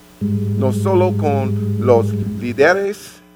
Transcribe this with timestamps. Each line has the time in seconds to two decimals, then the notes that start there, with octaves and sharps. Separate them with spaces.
0.21 G#2 G3 G#3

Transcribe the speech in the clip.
No solo con los líderes,